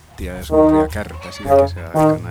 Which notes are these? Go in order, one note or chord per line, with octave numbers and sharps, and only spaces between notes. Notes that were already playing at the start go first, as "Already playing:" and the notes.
D#3
C#3
D#3